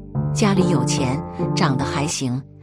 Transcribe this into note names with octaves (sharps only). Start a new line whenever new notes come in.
D2
D3 F3
F2
D3 F3
F2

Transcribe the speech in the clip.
家里有钱，长得还行，